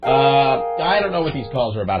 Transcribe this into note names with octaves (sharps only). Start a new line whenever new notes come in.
G#4 A#4 F5 G5